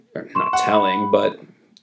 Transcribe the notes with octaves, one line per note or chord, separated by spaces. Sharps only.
C6 C#6 E7
F#5
B5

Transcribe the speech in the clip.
not telling, but